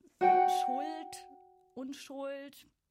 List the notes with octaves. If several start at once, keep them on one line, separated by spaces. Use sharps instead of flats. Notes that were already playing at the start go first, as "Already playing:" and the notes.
F#4 F#5 G5